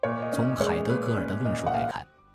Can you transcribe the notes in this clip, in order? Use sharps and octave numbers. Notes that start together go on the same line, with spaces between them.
A#2 C#5
D#5
C#4
D#5
G#3 C#5
A#2 B4
C#4
A#2 D#5
F#5
A#2 F5